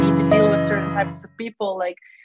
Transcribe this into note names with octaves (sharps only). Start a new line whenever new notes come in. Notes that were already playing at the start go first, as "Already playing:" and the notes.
Already playing: F#2 C#3 E3
D#5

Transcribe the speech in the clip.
need to deal with certain types of people like